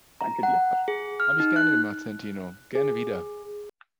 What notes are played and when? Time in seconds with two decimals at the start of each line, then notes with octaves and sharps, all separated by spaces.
0.21 A#5
0.43 F#5
0.88 G#4
1.20 F6
1.40 D#4
1.56 F#6
2.75 G#4